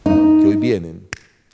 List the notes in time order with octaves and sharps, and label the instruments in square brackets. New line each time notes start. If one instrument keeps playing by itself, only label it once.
[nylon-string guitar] D#4